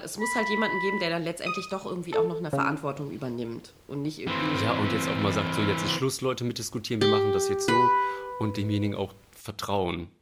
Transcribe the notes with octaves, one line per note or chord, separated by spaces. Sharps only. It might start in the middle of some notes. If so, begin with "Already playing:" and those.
B5
D#6
A4
C#3
E3 C4
G4
B4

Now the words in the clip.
Es muss halt jemanden geben, der dann letztendlich doch irgendwie auch noch eine Verantwortung übernimmt und nicht irgendwie. Ja, und jetzt auch mal sagt, so jetzt ist Schluss, Leute mitdiskutieren, wir machen das jetzt so und demjenigen auch vertrauen.